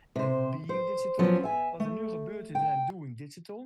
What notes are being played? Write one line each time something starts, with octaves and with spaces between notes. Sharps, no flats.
C3 C5
C5
F3 F#3 B3 C#4
E5 G#5
A3
G5